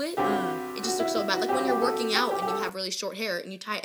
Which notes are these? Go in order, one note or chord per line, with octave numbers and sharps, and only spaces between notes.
G2 D3 F#3 C4 G4
F#4
E4
E4
F#4
G2 F#3 C4 G4
F#4
G4
A4
G4
G4
G4
A4